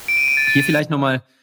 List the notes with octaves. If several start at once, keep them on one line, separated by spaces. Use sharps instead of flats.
D7
D#7
D7
A6
A6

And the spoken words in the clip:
hier vielleicht nochmal,